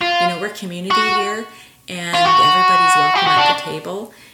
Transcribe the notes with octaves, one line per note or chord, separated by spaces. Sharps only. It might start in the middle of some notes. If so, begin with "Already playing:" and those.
F4
F#4
F4
F#4
G4
F#4
D4